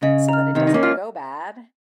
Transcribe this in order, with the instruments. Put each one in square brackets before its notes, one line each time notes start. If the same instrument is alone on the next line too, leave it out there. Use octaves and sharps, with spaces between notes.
[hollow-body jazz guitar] C#3 [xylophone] D#5
[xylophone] A#5 F6
[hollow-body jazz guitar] C3 D#3 [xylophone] D#5
[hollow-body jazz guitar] D#4
A#3 C#4
[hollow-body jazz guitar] F4 [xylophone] F6